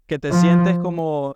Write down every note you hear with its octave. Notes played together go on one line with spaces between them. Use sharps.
F3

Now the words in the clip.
que te sientes como